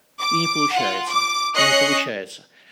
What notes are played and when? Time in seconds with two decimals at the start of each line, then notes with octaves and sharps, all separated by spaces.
0.21 D6
0.74 F4 F#5
1.09 D6
1.56 C#4 C#5 D#5 F#6 C7 C#7